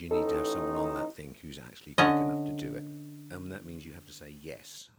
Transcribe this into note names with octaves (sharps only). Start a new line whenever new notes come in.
A1 D#4 A4
D3 C#4 D#5